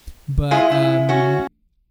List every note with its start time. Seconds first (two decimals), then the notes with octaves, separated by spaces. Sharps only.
0.51 G#3 E4 F4 G#4
0.72 E4
1.09 C#4 F#4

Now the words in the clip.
But um,